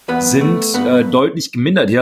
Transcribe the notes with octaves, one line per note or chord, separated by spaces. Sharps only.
E2 B3 B4
A3
G2 B3 B4